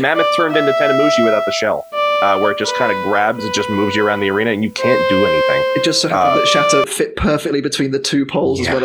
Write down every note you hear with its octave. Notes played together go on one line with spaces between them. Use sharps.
D5
E5
D5
B4
B4
C5
D5